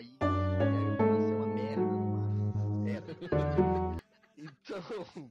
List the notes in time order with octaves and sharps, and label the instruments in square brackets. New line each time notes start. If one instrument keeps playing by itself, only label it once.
[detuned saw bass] F#2 [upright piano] D4 D5
[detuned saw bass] G#2 [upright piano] C#4 C#5
[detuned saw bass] G#2 [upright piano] A3 A4
[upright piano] F#3 F#4
[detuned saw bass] G#2
[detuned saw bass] E2 [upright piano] D3 D4
[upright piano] F#3 F#4